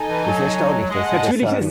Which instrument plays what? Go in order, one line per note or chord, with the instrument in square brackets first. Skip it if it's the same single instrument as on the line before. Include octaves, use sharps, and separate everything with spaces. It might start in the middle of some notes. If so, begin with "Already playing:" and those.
Already playing: [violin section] D#4 A4 D#5 G#5
[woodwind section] E3
F#3
[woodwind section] G#3 [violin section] G#4 D#5 F#5 A5
[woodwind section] G#3